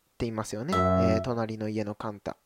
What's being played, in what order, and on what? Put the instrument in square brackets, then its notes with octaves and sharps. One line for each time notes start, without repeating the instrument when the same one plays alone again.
[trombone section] F#2 [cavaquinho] E5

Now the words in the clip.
言いますよね。え、隣の家のカンタ。